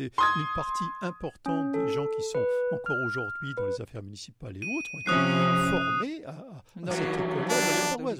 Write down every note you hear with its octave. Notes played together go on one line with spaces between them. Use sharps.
C6 D#6 G#6
C#4
A4
B4
F6
B4
D#7
C3 F3 C#4 D#6 F#6 C7
C2 F#3
D4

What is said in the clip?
une partie importante des gens qui sont encore aujourd'hui dans les affaires municipales et autres ont été formés à, à cette école-là, dans les paroisses,